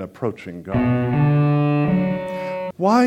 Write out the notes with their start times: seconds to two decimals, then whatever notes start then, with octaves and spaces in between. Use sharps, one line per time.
0.74 B2
1.13 D3
1.88 F#3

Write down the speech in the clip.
approaching God. Why